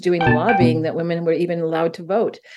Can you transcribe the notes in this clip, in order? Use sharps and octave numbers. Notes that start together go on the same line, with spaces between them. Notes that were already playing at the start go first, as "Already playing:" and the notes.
G5
B2 A5
G5
B2